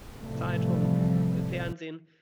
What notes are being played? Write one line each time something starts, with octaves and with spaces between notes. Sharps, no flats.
A2 C3 E3 F3 G3 A3